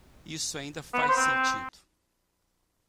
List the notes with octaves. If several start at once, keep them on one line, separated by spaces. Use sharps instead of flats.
B3
B4
C5
C4